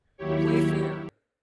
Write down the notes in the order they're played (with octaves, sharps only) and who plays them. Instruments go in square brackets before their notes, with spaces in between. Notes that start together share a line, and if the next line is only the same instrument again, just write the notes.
[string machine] D#2 F#3 E4 G4 C#5